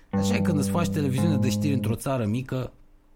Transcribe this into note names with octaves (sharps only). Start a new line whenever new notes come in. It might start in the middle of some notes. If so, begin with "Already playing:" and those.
G2
G#2